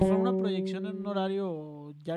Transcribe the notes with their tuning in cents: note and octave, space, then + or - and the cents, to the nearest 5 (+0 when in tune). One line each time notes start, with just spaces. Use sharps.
F#3 +45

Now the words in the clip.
fue una proyección en un horario ya